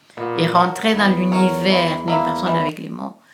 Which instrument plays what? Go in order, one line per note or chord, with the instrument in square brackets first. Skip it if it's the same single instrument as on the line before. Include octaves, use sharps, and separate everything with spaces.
[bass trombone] A#2 [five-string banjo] B3
[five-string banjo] F#4 A#4 C#5
[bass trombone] E2 [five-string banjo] B3
[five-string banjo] F#4 A#4 C#5
E3
A#3 E4
E3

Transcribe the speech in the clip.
Et rentrer dans l'univers d'une personne avec les mots,